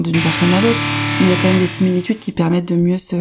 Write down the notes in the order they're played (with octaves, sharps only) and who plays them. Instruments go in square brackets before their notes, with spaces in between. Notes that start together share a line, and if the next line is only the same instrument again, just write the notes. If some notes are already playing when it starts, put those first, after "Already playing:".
[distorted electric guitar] A2 D3